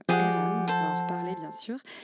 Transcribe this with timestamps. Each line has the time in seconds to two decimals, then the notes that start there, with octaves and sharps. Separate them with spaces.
0.09 F3 G4 G#4 D5 F#5
0.68 A4 C5